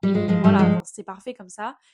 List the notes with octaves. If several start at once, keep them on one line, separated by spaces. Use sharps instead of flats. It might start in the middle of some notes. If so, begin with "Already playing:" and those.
G3
G2 G#3
F3 G#3
G2 G3
F3 G#3